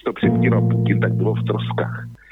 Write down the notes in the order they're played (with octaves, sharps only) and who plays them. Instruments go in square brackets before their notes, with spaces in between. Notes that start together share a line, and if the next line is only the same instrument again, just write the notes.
[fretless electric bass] A#2 F3 A3 A#3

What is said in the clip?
to přebíral Putin, tak bylo v troskách.